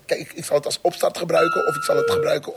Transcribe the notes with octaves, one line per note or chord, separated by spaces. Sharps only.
E6 F6
A#4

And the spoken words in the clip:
kijk, ik, zal het als opstart gebruiken of ik zal het gebruiken